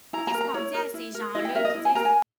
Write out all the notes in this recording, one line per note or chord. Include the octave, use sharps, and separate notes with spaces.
E4 A#5
A#5
A#4
A#5
E4 C#5
A#4
E4
A#4
E4 D#5
G5
A#4 E5
D#5
E4
G#5
A#4 A#5
G#5